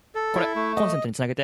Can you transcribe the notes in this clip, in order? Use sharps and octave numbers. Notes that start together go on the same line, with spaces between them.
A4
E4
A3
D#5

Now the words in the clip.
これコンセントにつなげて。